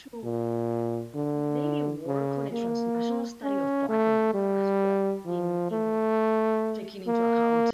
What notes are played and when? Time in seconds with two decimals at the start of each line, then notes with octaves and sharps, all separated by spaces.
0.24 A#2
1.14 D3
2.06 C#3
2.51 A#3
3.43 C#4
3.88 A3
4.34 G3
5.25 F3
5.71 A3
7.07 A#3